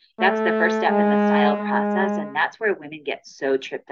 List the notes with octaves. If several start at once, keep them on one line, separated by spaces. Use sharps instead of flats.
A3
G#3
G#3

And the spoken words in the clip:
that's the first step in the style process and that's where women get so tripped